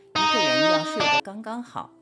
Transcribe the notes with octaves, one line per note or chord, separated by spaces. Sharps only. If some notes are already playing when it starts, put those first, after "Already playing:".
D#4
D4